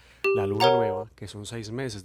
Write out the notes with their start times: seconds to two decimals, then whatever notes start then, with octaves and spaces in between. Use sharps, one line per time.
0.24 G4
0.60 A#4 C#5 F#5 A#5